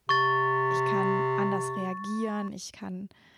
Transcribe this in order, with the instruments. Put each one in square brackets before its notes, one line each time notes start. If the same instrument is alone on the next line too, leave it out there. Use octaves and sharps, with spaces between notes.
[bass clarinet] C3 [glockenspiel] C#6 A6